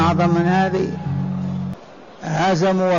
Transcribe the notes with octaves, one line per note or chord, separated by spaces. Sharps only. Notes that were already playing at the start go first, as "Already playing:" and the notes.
Already playing: F#2 D#3 F#3 G#5
F#2 C#3 F#3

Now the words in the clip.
أعظم من هذه هزموا